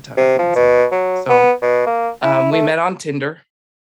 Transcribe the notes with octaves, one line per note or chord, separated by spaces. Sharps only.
C3
F3
B2
F#3
B3
B2
A#3
E4
A3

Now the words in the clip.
ton of mindset work. So um, we met on Tinder.